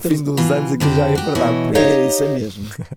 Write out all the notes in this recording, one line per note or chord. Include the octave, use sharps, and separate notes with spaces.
B2 E3 F4
F2 D3 C4 G4
F#4 G4
B2 E3 E4 C#5 D#5
D#4 G4 C#5 D#5 F5